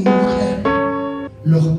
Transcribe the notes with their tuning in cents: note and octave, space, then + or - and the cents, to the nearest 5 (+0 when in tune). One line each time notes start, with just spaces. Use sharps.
G#3 +0 B3 +25
C#4 +15 A4 +40 C#5 +0